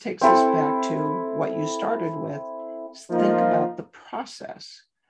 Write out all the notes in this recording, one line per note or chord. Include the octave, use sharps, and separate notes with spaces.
C4 E4 A4
F3 A#3 D#4 F4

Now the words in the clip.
takes us back to what you started with. Think about the process.